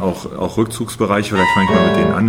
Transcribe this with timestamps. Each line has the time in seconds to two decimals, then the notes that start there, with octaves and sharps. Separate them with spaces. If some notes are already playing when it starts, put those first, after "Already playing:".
1.35 A#5 B5
1.68 G#2 G3 A3 C#5 C#6